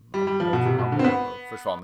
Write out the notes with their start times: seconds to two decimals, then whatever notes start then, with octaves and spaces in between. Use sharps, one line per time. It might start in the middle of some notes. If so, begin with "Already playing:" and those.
0.14 G3
0.27 G3
0.40 F3
0.53 B2
0.65 C3
0.79 B2
0.92 D3
0.99 C4
1.04 B3